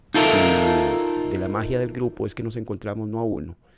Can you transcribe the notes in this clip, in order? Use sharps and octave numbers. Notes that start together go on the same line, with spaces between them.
D#4 F4 A4 A#4 E5